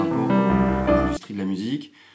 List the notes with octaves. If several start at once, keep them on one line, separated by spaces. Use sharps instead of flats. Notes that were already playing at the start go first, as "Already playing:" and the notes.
Already playing: E3 E4 E5
C3
G3
C2
C2
C2 D4 D5